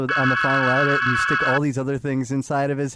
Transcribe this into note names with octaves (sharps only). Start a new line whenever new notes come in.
C#6 E6 F#6 G#6